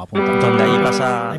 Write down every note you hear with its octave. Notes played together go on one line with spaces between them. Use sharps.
G3 B3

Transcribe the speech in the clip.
apuntado. donde ¿Hay ahí puesta- pasa... ¿Hay